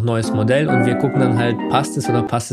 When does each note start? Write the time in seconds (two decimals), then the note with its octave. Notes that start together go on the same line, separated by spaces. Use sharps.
0.24 A3 C4 F4
0.68 G3 C4 D#4 F#4 F#5
0.80 D5
0.92 E5
1.03 F5
1.14 G3 C4 D#4 F#4 F#5
1.37 B5
1.59 A#3 D#4 G4 A#5
2.04 A#3 D#4 G4 G5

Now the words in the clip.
ein neues Modell und wir gucken dann halt, passt es oder passt